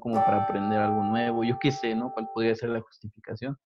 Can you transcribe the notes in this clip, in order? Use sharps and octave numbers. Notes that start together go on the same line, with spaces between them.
G4 A4 D5 G5